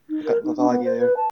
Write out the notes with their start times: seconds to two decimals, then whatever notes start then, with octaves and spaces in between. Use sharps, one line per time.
0.09 D#4
0.25 A#4
0.44 D#4
0.58 D4
0.70 B3
0.84 C5
0.99 B4
1.17 A5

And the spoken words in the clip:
the, the, the laggy there?